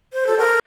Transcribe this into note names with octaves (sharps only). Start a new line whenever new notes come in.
C5
A4
A#4